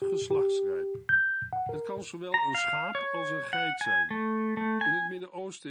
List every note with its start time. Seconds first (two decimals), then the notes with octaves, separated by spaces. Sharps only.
0.02 G4
0.31 G4
1.09 G6
1.53 F#5
1.69 A#4
2.34 A#5
2.55 F5
2.95 C#5
3.53 F#5
3.81 G#5
4.11 A3
4.57 A3
4.81 G#5